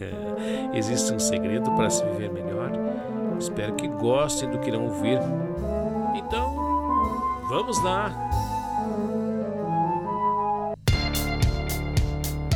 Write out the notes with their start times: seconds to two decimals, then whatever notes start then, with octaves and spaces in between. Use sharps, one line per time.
0.12 G#3
0.23 C5
0.33 A3 B4
0.44 C5
0.55 C4 C5
0.78 B4
0.86 A3 C5
1.18 D5
1.39 C5
1.60 A5
1.71 E3
1.81 F3 D5
2.03 F3
2.13 C5
2.23 F3
2.37 D5
2.44 F3 C5
2.60 D5
2.66 A3
2.76 D5
2.87 B3
2.92 C5
3.08 A3 B4
3.25 G#3
3.29 F3 C5
3.50 G#3
3.71 D4
4.35 C5
4.98 C4 D5
5.19 E3
5.30 D5
5.40 F3
5.61 G#3 E5
5.82 A3
5.93 G#5
6.04 B3
6.25 A5
6.56 D4 B5
6.88 B3 C6
6.98 A3
7.08 B3
7.20 C6
7.52 B5
7.83 A5
8.15 G#5
8.31 A5
8.46 A5
8.62 G#5
8.78 A3
8.90 G#3 B4
9.01 A3
9.10 B4
9.26 C5
9.41 G#3 D5
9.62 E3 G#5
9.83 F3 A5
10.04 G#3 B5
10.36 G#5
10.58 E5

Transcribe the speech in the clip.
Existe um segredo para se viver melhor? Espero que gostem do que irão ouvir. Então, vamos lá!